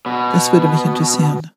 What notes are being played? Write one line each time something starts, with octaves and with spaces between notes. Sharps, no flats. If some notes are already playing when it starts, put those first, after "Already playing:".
B2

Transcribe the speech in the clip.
Das würde mich interessieren.